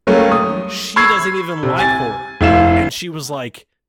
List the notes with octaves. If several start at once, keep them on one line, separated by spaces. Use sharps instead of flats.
F#3 G3 A3 A#3 C#4
D#6
B5 C#6 E6 G#6 C7
C3
G#5 A6
F1 E4 F5 E7